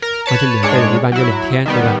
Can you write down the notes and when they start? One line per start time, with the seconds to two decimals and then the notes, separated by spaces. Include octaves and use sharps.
0.02 A#4
0.26 B4 C#5 A5
0.63 G#2 G#3 D4 C#5
1.12 F#3 E4
1.66 D#3 G3 B3